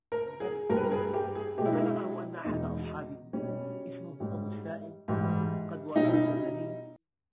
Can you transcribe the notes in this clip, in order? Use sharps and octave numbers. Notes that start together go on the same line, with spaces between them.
A#4
G#4
G2 G3 A#4 B4
A#4
G#4
G4
G#4
B2 G#3 E4 G4
D#4
E4
E2 B2 G#3 D#4
B2 G3 C#4
G#2 G3
G#2 E3 G3
B2 G3 D#4
E4
D#4